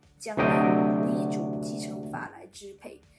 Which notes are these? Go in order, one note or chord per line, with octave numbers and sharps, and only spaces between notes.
D2 C3 F#3 D#5 G5